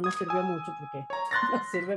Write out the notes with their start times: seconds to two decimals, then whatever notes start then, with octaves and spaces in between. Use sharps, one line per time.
0.04 D#6 G#6
0.29 G#5 E6
1.10 C#5 A#5
1.31 C6 F#6 A6 A#6
1.74 B6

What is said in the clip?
no sirvió mucho porque no sirve